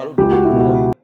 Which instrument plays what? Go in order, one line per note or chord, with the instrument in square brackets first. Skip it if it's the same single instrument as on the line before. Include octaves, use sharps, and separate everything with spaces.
[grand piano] C#2 G4
F#4
B2 E4
F#4